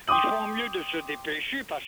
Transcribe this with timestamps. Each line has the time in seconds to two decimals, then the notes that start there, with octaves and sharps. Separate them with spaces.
0.08 G5 C6 D6 D#6 F#7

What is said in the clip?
Ils font mieux de se dépêcher parce